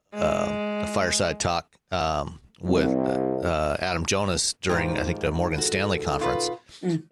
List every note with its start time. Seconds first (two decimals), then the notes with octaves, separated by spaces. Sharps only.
0.14 G#3
2.66 C2
4.69 G#2 D#3 F3 G4
5.34 D#4
5.58 F#4 A4
6.19 B2 F4 B4